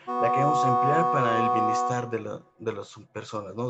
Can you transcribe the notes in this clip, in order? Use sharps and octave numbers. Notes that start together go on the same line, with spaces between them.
B3 F#4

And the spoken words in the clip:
la queremos emplear para el bienestar de, la, de las personas, ¿no?